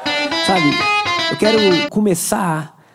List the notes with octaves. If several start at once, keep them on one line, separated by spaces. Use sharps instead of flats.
D4
E4
F4
F4
G#4
F4
E4
D4
D4
D4